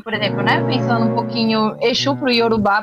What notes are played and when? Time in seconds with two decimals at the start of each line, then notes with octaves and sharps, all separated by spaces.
0.15 B2 D3 F#3 A3 A#3 C#4
1.97 B2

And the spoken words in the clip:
por exemplo, né? Pensando um pouquinho Exu pro Yorubá,